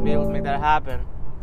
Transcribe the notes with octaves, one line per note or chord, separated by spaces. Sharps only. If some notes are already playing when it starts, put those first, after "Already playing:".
Already playing: A2 E3 G3
D5